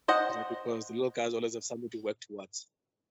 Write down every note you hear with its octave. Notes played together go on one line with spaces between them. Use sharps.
C5 D#5 F#5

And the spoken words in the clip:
you know, because the little guys always have something to work towards.